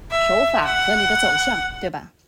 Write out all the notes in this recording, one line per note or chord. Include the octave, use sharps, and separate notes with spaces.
E5
F#5